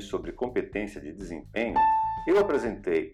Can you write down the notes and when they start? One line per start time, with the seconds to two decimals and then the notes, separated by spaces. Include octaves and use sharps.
1.76 A5